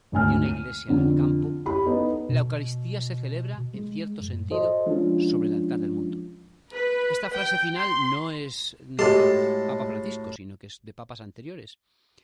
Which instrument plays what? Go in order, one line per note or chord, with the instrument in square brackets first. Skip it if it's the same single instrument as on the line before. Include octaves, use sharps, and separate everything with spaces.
[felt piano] G#1 D2 G#5 F6
D#7
F2 D3
E4 G4 B5
B3 D#4 A4
[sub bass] B2
[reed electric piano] G#3
F#2 A2
F#4 A4 C5 D#5
F3 G#3 C#4 D4 F4
[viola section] B4
G5
C6
[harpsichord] A2 A5 C6 [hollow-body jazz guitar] G#3 [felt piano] F#4 A4 [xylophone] G4